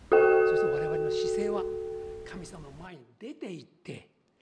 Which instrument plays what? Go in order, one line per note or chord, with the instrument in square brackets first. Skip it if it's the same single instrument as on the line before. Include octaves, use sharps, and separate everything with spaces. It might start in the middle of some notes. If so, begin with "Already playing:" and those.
[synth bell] F#4 A4 G5